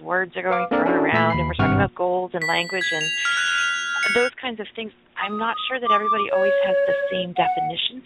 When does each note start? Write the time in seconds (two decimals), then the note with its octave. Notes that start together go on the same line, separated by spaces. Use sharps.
0.50 B4 F5 D6
0.71 A#3 C4 D4 A4 A#4 D5
0.85 C#4 D4 E4 F#4 A4
1.12 A#2 A3 E5 B6
1.30 D#2 B5 C7
1.59 G#1 G2 C3 F#5 C#6 F6
2.42 B6
2.81 G#6
3.01 F7
3.25 F6
3.37 F#6
3.58 F7
4.03 C#7
5.18 D#6
5.86 D6
6.30 C#5
7.35 F#5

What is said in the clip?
words are going thrown around, and we're talking about goals and language and those kinds of things. I'm not sure that everybody always has the same definitions